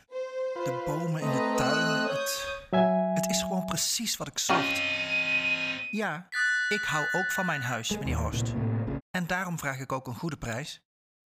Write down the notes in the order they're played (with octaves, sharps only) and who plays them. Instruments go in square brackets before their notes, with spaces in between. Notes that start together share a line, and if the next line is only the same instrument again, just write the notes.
[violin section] C5
[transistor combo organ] F4 B4
[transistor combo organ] A3 C4 D#5 [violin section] B4 A#5
[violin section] E6 F#6
C#5 D#6 G6
[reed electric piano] F#3 E5 G#5
[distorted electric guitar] C4 D#5 [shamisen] C#4 F4 G4 [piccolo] D#7
[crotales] D#6 F#6 A6 B6
[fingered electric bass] G#3
D#2
C2 A#2
A2 C3 A#3
A#1 A#2 C#3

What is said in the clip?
de bomen in de tuin, het, het is gewoon precies wat ik zocht. Ja, ik hou ook van mijn huis, meneer Horst. En daarom vraag ik ook een goede prijs.